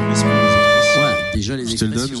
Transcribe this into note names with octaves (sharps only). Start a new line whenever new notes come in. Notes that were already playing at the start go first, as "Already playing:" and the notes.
Already playing: A2 E3 G#3
D5